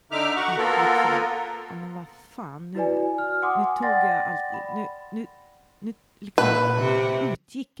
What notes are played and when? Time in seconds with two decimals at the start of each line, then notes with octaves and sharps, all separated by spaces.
0.11 D3 D#4 E5 D6 F6
0.36 F#4 F#5 C#6
0.58 A#3 B3 F4 A4 A#4
2.75 E4 F#4 B4 D5 G#5
3.18 F6
3.42 F#5 G#5 C6 D6 D#6
3.82 D5 F#5 G5 C6 A6 A#6
4.54 B5
6.38 A#2 B4
6.77 C3